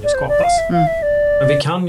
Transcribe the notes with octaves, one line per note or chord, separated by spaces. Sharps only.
D5
C5
D5
F5
E5
F5
E5
D5